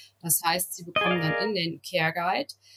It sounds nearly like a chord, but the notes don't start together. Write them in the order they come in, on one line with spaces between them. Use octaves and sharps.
D#5 G#4 D5 F5 A#4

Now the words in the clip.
Das heißt, Sie bekommen dann in den Care Guide